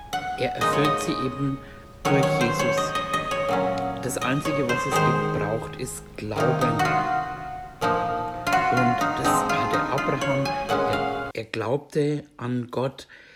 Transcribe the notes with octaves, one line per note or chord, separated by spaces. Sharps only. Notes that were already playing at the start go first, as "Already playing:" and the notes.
Already playing: G#5
F#5
A#2 G#3 D#4 D#5
C#5
D#5
D#3 F#3 C#4 C#5
C#5
C5
C#5
D#5
D#5
D#5
C#5
A#2 F#3 C#4
D#5
C#5
C5
D#3 G#3 D#4 C5
C3 D#3 A#3 D#4
D#4
F#4
F4
A#2 F3 A#3 D#4
F4
F#4
F4
D#4
F3 G#3 C4 D#4
F4
D#4
F4
C#5
G#5
A#2 G#3 C#4 F#5
F5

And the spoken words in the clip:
er erfüllt sie eben durch Jesus. Das Einzige, was es eben braucht, ist Glauben. Und das hatte Abraham. Er, er glaubte an Gott.